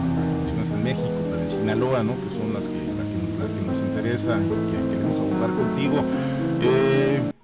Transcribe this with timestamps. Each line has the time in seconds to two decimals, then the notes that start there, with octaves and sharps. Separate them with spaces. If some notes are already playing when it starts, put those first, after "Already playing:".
Already playing: E2 C3
0.16 D#3
0.44 E2
0.71 G#3
0.97 B3
1.25 D4
1.52 G4
1.79 C#3
2.06 F#3
2.33 A#3
2.60 D#4
2.87 G#2
3.15 E3
3.42 A3
3.68 C4
3.96 G#2
4.23 E3
4.50 A3
4.76 C4
5.04 D#3
5.31 F#3
5.57 A3
5.85 C4
6.12 C#3
6.39 E3
6.66 A3
6.94 D4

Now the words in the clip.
pues, de definiciones en México, pero en Sinaloa, ¿no? Que son las que, la que, la que nos interesa y que queremos abordar contigo. Eh,